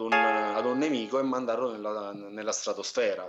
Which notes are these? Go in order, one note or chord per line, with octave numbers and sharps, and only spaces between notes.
G#4 C#5 F5 G#5 A5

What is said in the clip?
un, ad un nemico e mandarlo nella, nella, stratosfera,